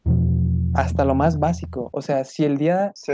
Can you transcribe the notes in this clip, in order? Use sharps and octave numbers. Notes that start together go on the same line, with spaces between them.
E2 B2 F3